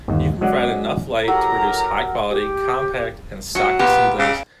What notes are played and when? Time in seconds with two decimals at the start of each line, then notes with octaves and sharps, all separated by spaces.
0.08 G1 D#2
0.41 F#3 G#3 C#4 G#4 D5 F#5
1.28 F#3 E4 G4 A4 A#4 A#5
2.30 G4
3.55 F#3 F#4
3.79 A#2 B3 G4
4.19 C#3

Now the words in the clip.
you can provide enough light to produce high quality, compact, and stocky seedlings